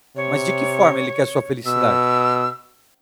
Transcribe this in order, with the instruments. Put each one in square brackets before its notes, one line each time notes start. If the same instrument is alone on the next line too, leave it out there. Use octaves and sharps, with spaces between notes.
[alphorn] C3 [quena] C#5
[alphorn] B2 [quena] E6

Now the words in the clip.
Mas de que forma Ele quer a sua felicidade?